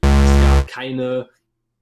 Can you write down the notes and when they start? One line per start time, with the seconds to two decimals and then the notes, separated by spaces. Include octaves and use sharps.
0.03 C#2